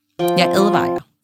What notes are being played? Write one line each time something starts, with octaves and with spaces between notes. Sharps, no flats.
F3 G5
C4
F3
C4